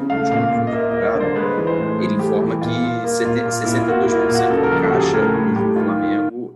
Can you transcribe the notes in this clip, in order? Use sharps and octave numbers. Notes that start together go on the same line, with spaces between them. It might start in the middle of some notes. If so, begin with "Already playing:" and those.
Already playing: C#3
A3 F5
A#2 F5
A#2
D#5
A#3 E5
D#5
A#3
D5
D3
C5
G#3 B4
E3 B4
C5
A2
E3 G#4
A3 G4
E3
A#2 F4
A#2
A#3
A#2 F4
A#2
A#2 E4
F4
A#3 F#4
E4
A#3
F4
A#2
F#4
C#3 A4
A#4
F3 A4
F#4
C#3 G4
G#4
A4
A2 A#4
A2
A2 G4
D#3 F4
D#3